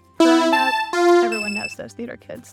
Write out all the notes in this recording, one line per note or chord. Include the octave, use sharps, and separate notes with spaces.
E4
A5
F4
E7